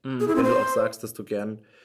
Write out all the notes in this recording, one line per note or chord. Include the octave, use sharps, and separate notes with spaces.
G#4
E4
C4
C5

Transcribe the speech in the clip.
Mhm. wenn du auch sagst, dass du gern